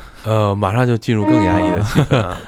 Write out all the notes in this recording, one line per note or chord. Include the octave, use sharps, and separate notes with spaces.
D#4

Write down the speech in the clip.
呃，马上就进入更压抑的气氛啊！